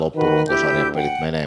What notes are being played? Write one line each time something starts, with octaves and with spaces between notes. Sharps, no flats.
D#3 F#4 B4
D2 E4 G4 G6
F#5 G5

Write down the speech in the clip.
loppurunkosarjapelit menee,